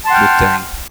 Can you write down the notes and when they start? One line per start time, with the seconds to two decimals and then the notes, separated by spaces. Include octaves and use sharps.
0.05 A5
0.08 C6
0.10 F#5
0.13 G5
0.15 F6